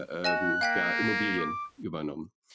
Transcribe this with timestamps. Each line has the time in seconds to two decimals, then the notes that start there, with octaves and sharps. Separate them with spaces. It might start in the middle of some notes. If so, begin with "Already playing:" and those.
0.24 F#4 D#5 G#5 F#6 E7
0.61 A#3 F5 G5 B6
1.39 D6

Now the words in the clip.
ähm, ja, Immobilien übernommen,